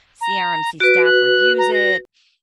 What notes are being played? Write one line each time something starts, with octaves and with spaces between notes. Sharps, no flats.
A#5
F#4 B4 D7
F#6
A#5
A#6